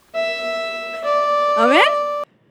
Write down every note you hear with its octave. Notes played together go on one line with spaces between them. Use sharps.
E5
D5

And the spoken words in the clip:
A ver,